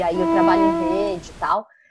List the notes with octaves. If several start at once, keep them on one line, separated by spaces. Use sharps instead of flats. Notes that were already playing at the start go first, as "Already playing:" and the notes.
E4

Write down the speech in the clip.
aí o trabalho em rede e tal,